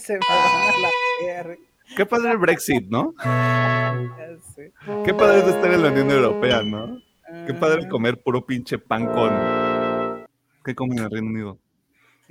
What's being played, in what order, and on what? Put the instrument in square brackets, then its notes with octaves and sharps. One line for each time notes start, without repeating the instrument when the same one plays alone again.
[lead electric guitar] B4
[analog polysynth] B2 [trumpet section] A4 C#5 E5
[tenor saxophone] G#3
[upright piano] F4 A#4 C#5
F#7
[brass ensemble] A#1 G4 A4 A#4 C5 E5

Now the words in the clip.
se me va a ah. la Qué padre el Brexit, ¿no? Qué padre estar en la Unión Europea, ¿no? Qué padre comer puro pinche pan con... ¿Qué comen en el Reino Unido?